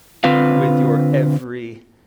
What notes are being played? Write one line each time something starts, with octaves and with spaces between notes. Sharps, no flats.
D3 C4 F4 B4 F5